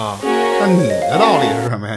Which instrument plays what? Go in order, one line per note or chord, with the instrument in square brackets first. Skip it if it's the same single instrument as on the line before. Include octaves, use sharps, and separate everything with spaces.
[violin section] A#3 C#4 F#4 A#4 [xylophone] G#4
[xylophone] C5
C#5
D#5
F5
[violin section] A3 C#4 F#4 A#4 [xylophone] F#5
[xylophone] F5